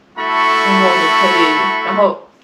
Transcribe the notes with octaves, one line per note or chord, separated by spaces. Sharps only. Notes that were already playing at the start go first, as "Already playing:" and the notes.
A3 E4 F#4 A4 B5 C#6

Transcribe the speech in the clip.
然后你可以，然后